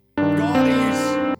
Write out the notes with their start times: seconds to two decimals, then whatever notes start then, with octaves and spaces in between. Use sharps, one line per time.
0.17 G2 D#3 D4
0.55 C4